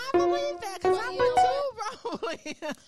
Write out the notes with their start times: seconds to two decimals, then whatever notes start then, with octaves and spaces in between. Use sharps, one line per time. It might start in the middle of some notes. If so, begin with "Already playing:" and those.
0.14 F4
0.85 F#4
1.19 B4
1.37 F#5